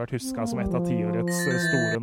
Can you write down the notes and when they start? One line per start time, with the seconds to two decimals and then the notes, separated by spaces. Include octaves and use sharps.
0.21 C4
0.36 A#3
0.53 G3
0.68 F3
1.28 A#6
1.39 A6
1.51 G6
1.62 E3 A6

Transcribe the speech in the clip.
vært huska som et av tiårets eh, store